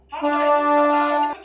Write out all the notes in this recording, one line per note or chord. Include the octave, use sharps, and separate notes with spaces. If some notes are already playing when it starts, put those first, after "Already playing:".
D4